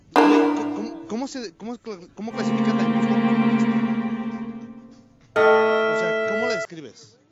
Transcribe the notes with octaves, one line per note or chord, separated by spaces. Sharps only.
D4 E4 A#4
C#3 A3 A#3 C4 G4
A2 A4 D#5 E5 F6